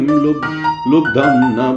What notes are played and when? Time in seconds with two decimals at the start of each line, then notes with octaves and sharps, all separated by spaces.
0.08 D5
0.42 D#3
0.64 A#5
1.05 F#6
1.23 F5
1.42 A5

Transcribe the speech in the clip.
लुब्ध लुब्धम न